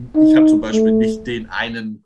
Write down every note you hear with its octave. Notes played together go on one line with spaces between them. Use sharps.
D#4
A3